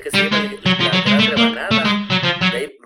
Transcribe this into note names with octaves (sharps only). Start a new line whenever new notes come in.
G3
G#3
F#3
F3
F#3
G#3
A3
A#3
A3
G#3
F#3
F3
F#3